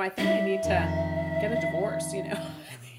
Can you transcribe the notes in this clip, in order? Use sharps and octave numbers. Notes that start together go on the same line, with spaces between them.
G3 E4 E5
F2 D#3